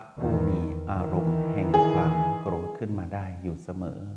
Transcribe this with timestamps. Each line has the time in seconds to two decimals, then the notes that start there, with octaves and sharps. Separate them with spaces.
0.19 E2 D#3
0.97 D#3 E3
1.74 G#4